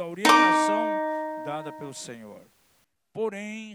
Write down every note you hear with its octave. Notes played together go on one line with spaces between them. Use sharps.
D#4 D6